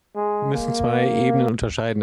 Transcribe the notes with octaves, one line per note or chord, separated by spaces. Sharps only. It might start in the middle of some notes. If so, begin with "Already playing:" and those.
G#3
A#3